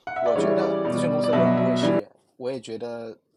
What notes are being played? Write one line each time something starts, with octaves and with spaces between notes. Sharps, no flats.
F#5
E5
D5
C#3 E3 G3 C#5
D5
B2 G3
D5
B2 F#3 E5
E5
E3 G3